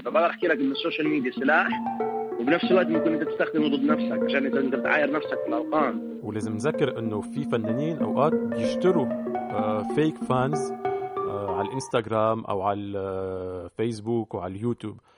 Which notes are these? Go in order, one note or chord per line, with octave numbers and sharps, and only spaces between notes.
A3
A4
A4
F#4
A#3
A#3 A5
G5
A4 F#5
F#4
F#5
A#3
D#5
A4 D5
A4
A#3
A#3 C5
C5
A#3 A#4
A#3 A#4
D5
F#4 C5
C5
A4
C5
D5
D#4
C5
A#3 A#4
A4
A#3
A4 C5
A#3
A#3
D#5
A#3 D5
A#3 C5
A#3 A#4
D5
A#3 C5
D5
A#3
D#5
F#4
F#5
F#5
A#3 G5
F#4
A#3
G4 F#5
G4 F#5
G4 D6
G4 A#5
A5
A#5